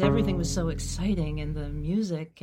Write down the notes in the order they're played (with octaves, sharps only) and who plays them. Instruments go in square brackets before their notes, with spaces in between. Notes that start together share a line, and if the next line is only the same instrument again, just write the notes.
[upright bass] E1 F#3 [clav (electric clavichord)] C#3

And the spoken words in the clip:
everything was so exciting and the music